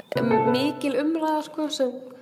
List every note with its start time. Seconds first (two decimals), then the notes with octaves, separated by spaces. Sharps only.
0.15 C3 B4
0.31 A4
0.38 C3
0.47 B4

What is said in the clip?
mikil umræða, sko, sem